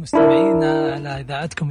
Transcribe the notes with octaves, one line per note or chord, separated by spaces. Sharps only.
D4 E4 A#4